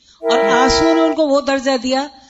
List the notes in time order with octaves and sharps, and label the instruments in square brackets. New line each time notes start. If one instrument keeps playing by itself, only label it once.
[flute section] E4 A#4 E5 G5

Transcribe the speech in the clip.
اور آنسو نے ان کو وہ درجہ دیا